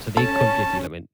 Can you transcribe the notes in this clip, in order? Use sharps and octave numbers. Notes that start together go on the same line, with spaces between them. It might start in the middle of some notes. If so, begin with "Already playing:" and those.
C#4 A4 A5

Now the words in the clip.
Så det ikke kun bliver Dillermand.